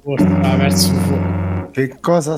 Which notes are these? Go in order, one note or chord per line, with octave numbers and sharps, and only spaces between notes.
F#2 E3 F#3 D4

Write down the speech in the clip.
corsa verso fuori. Che cosa